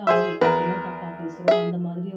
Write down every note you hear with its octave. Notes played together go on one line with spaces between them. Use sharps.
G#4 C5 E5
E2 A#4 B4
G#4 E5